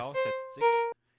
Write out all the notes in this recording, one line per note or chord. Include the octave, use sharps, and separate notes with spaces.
C5
A#4